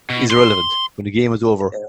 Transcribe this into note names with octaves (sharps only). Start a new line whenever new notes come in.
B2
C6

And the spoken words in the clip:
is irrelevant. When the game was over, Yeah.